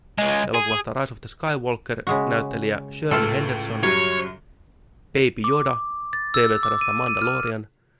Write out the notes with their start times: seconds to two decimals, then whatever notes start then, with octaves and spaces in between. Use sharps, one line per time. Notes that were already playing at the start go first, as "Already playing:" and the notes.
0.19 C#2 G#3
0.54 G#4
2.07 C#3 G#3 F#4
3.11 C#2 A2 F4 A4
3.83 F#2 F#3 G3 C#5
5.44 D6
6.13 A6
6.34 E6
6.63 D6
6.81 D#7
7.08 D#7
7.22 F6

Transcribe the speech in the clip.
elokuvasta Rise of the Skywalker, näyttelijä Shirley Henderson, Baby Yoda, TV-sarjasta Mandalorian,